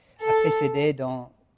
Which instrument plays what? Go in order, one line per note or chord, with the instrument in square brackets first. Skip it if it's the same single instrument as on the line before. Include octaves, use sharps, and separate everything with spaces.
[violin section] A4